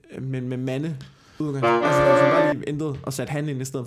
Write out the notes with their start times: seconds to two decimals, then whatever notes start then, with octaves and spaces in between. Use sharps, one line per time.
1.63 A#2
1.82 C#3 F3 D4
2.05 C#5
2.36 D5